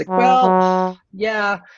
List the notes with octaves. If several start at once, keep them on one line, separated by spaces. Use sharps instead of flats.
F#3
F#3